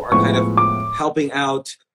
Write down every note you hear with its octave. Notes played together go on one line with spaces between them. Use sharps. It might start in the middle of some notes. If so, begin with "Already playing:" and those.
A2 F3 G#3 B3 C#6
D6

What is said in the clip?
are kind of helping out.